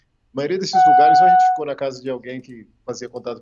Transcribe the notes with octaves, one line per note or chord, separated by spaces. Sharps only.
F#5